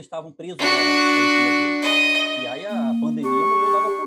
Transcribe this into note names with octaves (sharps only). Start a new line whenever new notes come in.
D4 F#4
D#5
A#3
D4 G4 C#6